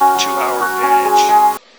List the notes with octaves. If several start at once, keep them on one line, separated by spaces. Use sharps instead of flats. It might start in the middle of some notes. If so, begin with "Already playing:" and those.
Already playing: C#4 F#4 A#4
F#3
A#4
F#4
C#4
G#3
G#3